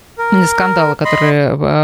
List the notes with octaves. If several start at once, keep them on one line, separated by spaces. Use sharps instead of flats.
A#4
D#5 B5 C6